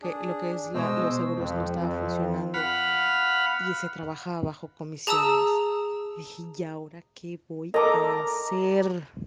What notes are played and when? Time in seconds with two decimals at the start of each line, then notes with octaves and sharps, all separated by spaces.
0.02 D4 G#4
0.75 B2 G#3 C5 D#5 E6
1.36 F2
1.79 F2
2.54 F5 F#5 B5
5.07 G#4 A5 A#5 D#6 E6
7.74 A4 A#4 D#5 A#5 D6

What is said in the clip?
que, lo que es los seguros no estaba funcionando y se trabajaba bajo comisiones. Y dije, ¿y ahora qué voy a hacer?